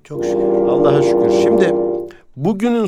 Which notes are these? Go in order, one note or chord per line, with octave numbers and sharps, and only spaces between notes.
E2 G2 G3 C#4 F4 A#4